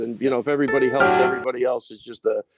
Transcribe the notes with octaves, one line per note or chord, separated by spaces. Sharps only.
A4
A2 D3 F#3 G4 F6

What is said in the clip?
And you know, if everybody helps everybody else, it's just a.